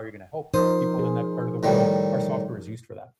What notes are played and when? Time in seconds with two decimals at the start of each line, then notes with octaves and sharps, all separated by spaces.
0.54 F3 D#4 A#4 C5 D#6
0.99 G#4
1.63 A2 D#3 G3